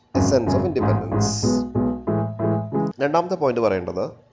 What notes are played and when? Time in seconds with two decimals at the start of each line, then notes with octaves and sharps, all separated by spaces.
0.14 G#1 F#2 C#3
0.46 G#1 F#2 C#3
0.79 A1 G#2 G#3
1.12 A1 G#2 G#3
1.42 B1 B2 G#3 B3
1.75 B1 B2 G#3 B3
2.07 A2 E3 G#3
2.39 A2 E3 G#3
2.72 C#3 E3 G#3